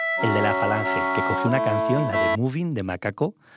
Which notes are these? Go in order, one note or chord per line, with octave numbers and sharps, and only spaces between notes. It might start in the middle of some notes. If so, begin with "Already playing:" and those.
Already playing: E5
F#3 C#4 F#4
F#3 C#4 F#4
E4
A3
A3 E4 E5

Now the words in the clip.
el de la Falange, que cogió una canción, la de Moving, de Macaco,